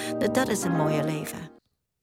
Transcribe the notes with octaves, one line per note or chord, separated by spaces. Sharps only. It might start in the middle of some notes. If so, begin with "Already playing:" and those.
Already playing: A#2 D#4 G4
A#3
C#2
G3
G#2 C#4 F4
D#4 G4
A#3